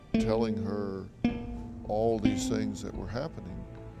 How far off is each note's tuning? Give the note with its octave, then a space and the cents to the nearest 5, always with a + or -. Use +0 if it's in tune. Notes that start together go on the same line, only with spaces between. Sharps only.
A3 +20
A#3 +30
C4 -25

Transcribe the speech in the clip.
telling her all these things that were happening.